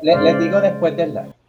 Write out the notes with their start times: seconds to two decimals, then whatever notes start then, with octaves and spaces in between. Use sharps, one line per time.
0.11 C#3 G#3 C5 D5 F5